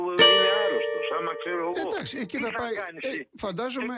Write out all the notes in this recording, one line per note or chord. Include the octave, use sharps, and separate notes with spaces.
A4 A#4 D5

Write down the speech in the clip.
είναι άρρωστος, άμα ξέρω εγώ. Εντάξει, εκεί τι θα, θα, πάει. κάνεις, Ε, φαντάζομαι.